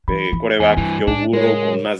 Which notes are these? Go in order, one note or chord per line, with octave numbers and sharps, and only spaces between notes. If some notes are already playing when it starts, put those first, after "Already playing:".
E3 B5
E3
E2 G#5
G2 E3 G3
A2 C#3 D4
G#3 A#4 C#5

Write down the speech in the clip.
eh, coreback Joe Burrow con más